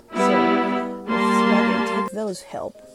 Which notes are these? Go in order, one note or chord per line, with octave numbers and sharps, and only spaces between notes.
G3 B3 E4
G3 A#3 A5 C6